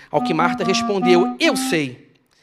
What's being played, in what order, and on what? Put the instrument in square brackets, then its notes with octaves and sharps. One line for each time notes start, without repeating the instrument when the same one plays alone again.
[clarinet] B3
B3
A#3
B3
C4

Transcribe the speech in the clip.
Ao que Marta respondeu: Eu sei